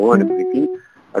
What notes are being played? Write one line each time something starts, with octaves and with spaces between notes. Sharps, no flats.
G3
E4
F#4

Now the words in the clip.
ônibus, enfim, a